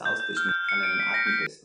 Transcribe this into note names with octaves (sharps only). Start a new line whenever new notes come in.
G6
G6
F6
G6
C#7
D7
B6
A#6
G6